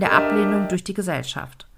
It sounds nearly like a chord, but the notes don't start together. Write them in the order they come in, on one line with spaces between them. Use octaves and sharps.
D#5 A#4 G4 D4 E5